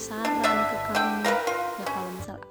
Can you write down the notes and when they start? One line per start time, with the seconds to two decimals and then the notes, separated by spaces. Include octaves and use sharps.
0.25 D4
0.44 D3 D4 E5
0.95 D3 G5
1.24 A#4 B4 F5 A#5
1.47 F4
1.86 C#4